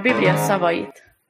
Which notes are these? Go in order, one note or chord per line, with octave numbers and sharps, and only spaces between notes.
A2
C#3
D#3
G#2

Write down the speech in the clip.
Biblia szavait,